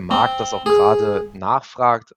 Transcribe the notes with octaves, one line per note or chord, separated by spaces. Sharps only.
C4
G#4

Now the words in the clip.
Markt das auch gerade nachfragt.